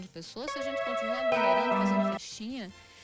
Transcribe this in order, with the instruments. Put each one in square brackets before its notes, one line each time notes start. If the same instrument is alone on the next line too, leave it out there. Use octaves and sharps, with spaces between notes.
[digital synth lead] C#5 [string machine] E5
[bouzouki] A#3 B3 B4 [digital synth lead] G5
[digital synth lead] G3